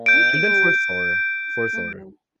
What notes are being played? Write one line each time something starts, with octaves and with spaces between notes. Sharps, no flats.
G6 D7